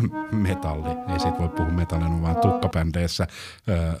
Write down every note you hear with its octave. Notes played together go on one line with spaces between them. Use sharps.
D#4
C#4
B3
C#4
B3
D#4
C#4
B3
A#3
B3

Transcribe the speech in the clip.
metalli, ei siitä voi puhua metallina, vaan tukkabändeissä